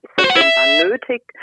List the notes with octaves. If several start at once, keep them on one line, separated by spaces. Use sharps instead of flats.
F#4
C5
F#5
E4
E5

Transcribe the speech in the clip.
Ist das denn mal nötig,